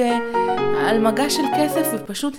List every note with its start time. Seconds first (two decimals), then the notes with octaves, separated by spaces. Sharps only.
0.10 A#3 A#4 A#5
0.34 F#3 A#4 A#5
0.48 F#5
0.57 C#3 G#4 G#5
0.81 C#4
1.04 A#3
1.28 F#3
1.36 A#5
1.44 G#5
1.52 C#3 F#4 F#5
1.71 C#5
1.75 C#4 D#4 D#5